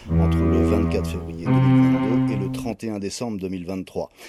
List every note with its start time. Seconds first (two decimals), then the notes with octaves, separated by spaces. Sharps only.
0.10 E2
1.47 C3